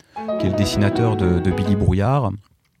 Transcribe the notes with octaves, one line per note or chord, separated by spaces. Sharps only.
A3 G#5
F#3 D#5
E4
B2
D#4
B3 E4
E4
F#3
E4
D#3 F#4
A3
F#3
D#3
B3 G#4
G#3